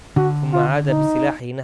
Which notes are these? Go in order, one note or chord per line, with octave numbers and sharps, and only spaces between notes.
D3 F#4
F4
D#4